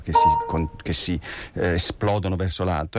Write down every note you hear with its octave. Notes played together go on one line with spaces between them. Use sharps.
A4 A#4 D#5 A#5
A#4